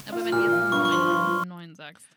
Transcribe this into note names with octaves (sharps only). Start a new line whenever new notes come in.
F4
A#2 F6
F4
G2 C#6
C#6
F3 C6
F3